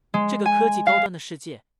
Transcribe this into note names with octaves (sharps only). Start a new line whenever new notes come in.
G#3
G#5
F5